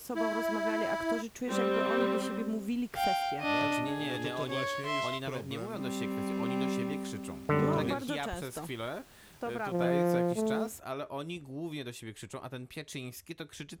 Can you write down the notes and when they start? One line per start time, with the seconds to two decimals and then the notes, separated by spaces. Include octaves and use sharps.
0.15 E4
1.49 G3 C4
2.94 F5 G5
3.41 D4 D#5
3.86 G#4
4.49 C#5
4.84 E5 C6
5.74 G3 C4
7.49 F#2 D3 G3
9.72 F3
10.36 A3